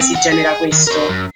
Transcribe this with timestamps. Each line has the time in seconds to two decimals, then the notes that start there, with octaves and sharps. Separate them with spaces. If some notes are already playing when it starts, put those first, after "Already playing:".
0.01 C4
0.14 E2 F#5
0.32 G#4
0.72 D#3
0.87 A#4 C#5
1.09 F#2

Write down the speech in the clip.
si genera questo.